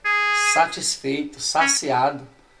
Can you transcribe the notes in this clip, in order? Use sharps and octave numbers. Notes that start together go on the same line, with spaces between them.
G#4
C#4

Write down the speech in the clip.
satisfeito, saciado,